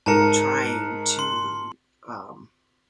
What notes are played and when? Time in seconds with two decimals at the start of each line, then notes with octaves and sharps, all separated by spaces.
0.06 G#2 A#4 A5 A#5 C#7
1.19 C6